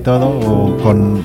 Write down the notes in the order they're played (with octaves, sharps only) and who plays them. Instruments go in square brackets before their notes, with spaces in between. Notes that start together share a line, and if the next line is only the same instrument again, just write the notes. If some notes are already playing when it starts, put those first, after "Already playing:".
[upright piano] F4
[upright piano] D3 D4 [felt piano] A4
[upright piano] A2 A3
[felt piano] C3
[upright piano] G3
[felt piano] F4
[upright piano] A3
G3